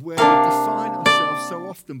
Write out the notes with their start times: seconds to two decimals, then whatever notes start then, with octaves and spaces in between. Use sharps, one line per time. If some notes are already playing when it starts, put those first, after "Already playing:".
0.17 C3 A#3 D4 F5
1.06 D5